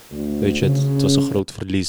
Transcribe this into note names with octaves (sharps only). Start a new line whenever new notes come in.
D2
C#3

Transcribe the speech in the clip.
Weet je, het, het was een groot verlies.